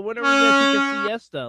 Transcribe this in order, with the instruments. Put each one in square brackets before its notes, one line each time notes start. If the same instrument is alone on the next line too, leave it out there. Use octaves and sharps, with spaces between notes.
[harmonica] C#4